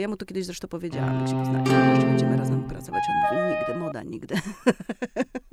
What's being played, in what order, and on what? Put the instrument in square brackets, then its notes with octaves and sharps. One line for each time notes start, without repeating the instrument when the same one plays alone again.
[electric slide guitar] C3
[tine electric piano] C#3 F3 A3 [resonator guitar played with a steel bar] C4 G4
[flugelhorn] G#5
D#5